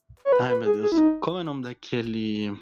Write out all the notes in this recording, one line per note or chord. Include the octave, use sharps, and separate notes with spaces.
C#5
B4
B4
G#4
G#4
E4
D#4